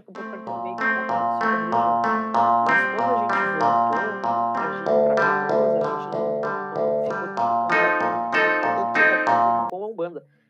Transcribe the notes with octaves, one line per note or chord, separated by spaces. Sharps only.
A3 C4
A#2
A3 C4
A#2
A3 C4
A#2
A3 C4
A#2
G3 C4
A#2
G3 C4
A#2
G3 C4
A#2
G3 C4
D2
D3 G3
D2
D3 G3
D2
D3 G3
D2
D3 G3
A#2
F3 C4 D#4 A4
A#2
F3 C4 D#4 A4
A#2
F3 C4 D#4 A4
A#2